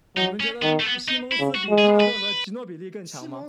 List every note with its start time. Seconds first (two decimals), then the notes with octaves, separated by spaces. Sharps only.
0.16 F#3 D#4
0.40 C#4
0.62 D#3 B3
0.79 A3
0.86 B3
1.08 D#4
1.32 E4
1.40 C#3
1.55 F#4
1.70 G#3
1.78 G#4
2.00 B4